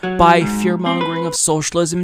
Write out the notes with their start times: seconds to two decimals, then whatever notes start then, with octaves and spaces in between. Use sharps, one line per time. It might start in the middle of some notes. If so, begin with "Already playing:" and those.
0.03 F#3
0.41 G#2
0.86 C4
1.01 B4